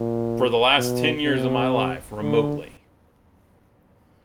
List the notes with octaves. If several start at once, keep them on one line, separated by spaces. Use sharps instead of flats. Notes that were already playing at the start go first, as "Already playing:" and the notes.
Already playing: A#2
B2
C3
D3